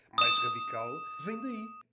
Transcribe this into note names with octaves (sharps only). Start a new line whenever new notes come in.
D#6 E7